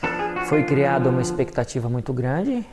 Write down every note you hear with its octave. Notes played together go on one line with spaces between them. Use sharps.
F3 B3 D4 A4
G#4
F#4
F4
D3 F3 B3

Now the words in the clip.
foi criada uma expectativa muito grande.